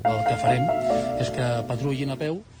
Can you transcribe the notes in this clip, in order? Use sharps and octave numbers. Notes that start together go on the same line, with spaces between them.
A3 F5
F5
B2 F5
E5
A3 D5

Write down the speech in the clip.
El que farem és que patrullin a peu